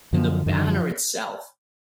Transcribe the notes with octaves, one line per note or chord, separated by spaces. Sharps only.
F#2 D3 F3
F#2 D3 D#3
D#3
F3